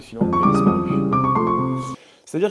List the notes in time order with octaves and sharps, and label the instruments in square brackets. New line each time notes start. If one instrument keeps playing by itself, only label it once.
[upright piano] F2
C#6
C#3 E3 G3 D6
D#6
F2 D#6
C#3 E3 G3
C3 D6
C#6
F3 A3 C6
C#6
C3